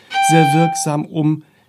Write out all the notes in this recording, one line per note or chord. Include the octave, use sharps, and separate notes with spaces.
G5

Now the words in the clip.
sehr wirksam, um